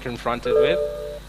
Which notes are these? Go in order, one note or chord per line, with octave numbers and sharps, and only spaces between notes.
B4
A4
D5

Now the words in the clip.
confronted with